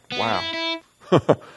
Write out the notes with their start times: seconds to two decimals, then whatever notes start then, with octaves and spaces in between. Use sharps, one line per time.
0.12 B3
0.33 E4
0.54 E4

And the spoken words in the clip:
Wow. we